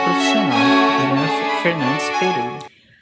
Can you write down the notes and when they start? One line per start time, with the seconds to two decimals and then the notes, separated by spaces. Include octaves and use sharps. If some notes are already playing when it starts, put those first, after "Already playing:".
Already playing: C#4 F#4 A4
0.20 E5
0.51 A3 C#4 F#4 G#5
1.16 A3 D4 G#4 A5
1.48 B5
1.79 D4 F#4 A4 A5
2.12 G#5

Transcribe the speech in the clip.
profissional. Juliana Fernandes Pereira.